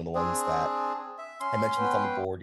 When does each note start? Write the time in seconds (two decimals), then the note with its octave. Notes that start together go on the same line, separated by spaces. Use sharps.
0.15 C4 D4 G#4
1.18 E5
1.40 C#4 C6
1.77 B3 B4 G5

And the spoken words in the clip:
of the ones that I mentioned this on the board